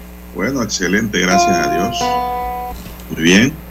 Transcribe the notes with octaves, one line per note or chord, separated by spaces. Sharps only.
F4
B3